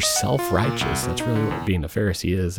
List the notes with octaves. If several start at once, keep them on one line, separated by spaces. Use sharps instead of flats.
D#5
F#5
F4
A#2
C2
B2
D#4
D3
E2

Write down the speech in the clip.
self-righteous, that's really what being a Pharisee is.